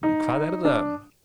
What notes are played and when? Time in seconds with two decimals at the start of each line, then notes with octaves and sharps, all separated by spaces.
0.03 D#4
0.65 D4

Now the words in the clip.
Hvað er það